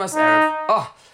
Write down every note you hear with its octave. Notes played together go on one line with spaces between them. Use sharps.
D#4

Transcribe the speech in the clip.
Oh, ah,